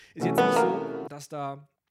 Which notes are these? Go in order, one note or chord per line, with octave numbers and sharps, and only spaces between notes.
C3 E3 A3 C#4 F#4
B3
A#3